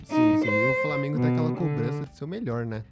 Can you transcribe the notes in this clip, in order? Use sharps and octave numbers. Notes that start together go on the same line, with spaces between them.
D#4
C5
B2
D3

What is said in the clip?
Sim, sim. E o Flamengo tem aquela cobrança de ser o melhor, né?